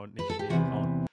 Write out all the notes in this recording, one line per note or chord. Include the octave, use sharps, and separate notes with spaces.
B4
A4
G4
E2 C3 E3 F#4